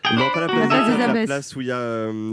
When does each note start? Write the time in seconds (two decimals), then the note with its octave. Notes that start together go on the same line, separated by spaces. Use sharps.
0.05 G#4 G5
0.17 D4 C5 D5 B5
0.34 D5
0.49 A#3 F#4
0.70 F4 G#4 A4 D#5 E5
0.90 F#3 B3 D4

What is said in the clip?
non, pas la place, La place des des la place où il y a euh,